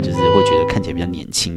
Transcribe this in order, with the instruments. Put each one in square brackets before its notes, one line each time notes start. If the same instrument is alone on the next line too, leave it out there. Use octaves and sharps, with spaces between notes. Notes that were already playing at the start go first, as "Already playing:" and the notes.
Already playing: [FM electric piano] G#2 D#3 G3 C4
[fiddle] B4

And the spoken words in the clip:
就是会觉得看起来比较年轻。